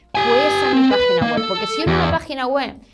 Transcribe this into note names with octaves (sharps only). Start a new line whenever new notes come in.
G4 G#5
C4
B4
A#3
A4
E2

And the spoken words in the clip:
pues esa es mi página web. Porque si en una página web